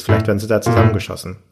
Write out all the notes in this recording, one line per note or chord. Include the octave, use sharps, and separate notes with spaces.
A2
A#2
A2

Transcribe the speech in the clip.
Vielleicht werden sie da zusammengeschossen.